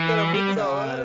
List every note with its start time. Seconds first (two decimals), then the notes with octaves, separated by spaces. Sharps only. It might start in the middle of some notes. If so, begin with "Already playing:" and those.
Already playing: E3
0.34 G3